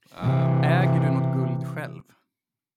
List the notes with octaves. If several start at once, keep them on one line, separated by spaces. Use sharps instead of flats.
C3 E3